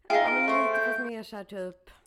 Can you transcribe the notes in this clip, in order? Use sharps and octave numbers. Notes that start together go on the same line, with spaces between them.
D#4 F4 G#4 E5 F5 G5
D7
A3 C5 C#6
G6